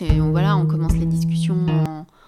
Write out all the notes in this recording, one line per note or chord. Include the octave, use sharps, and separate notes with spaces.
D#3
E3
D#3